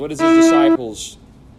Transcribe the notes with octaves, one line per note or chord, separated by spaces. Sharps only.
E4